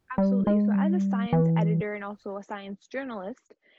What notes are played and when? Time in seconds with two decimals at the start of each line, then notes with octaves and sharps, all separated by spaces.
0.18 G3
0.47 G#3
0.75 G3
1.33 E3